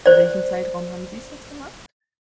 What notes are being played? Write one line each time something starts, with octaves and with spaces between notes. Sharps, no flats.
C5 D5